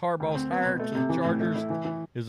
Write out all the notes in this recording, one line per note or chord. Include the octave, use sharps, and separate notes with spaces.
D2
C4
B3
B2
A3
C3
E3
A2
A3
E4
E3
E3